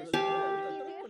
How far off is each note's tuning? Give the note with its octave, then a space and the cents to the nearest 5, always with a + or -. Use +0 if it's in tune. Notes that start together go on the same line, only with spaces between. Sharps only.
G4 +0 F5 -20 A5 -45